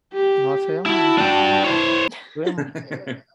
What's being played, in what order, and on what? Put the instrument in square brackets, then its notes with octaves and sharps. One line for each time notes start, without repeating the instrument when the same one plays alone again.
[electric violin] G4
[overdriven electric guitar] E4 [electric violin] F#4 A5
[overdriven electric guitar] D4 G5
[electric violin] E4 [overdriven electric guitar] C5 C#5